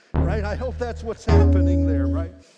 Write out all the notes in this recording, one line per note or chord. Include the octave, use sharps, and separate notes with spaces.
D#1
E2 C#4